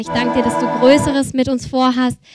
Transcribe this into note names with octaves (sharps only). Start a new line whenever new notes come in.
D#3 E3 B3 D4 E4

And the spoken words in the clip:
Ich danke dir, dass du Größeres mit uns vorhast,